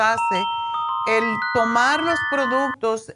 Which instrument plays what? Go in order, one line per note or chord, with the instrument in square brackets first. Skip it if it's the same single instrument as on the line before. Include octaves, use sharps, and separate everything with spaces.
[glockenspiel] E6
A#5
G7
D#6
C6
D#6
B6
F#6
D6
G7
A6
C6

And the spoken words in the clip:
hace. El tomar los productos,